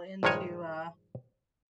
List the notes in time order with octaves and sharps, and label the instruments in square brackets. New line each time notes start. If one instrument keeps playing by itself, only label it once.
[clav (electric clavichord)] A#1 G2 D#3 G#3 C#5 G#5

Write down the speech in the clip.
into uh